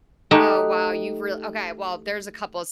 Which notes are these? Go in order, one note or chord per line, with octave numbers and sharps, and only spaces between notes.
A3 D#4 G4 F#5